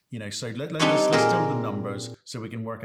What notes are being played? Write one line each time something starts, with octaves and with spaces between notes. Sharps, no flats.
G3 C4 D4 D#4 B4 C#5
A#2 C4 G#4 A#4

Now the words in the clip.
You know, so let, let, let's let's deal with the numbers so we can work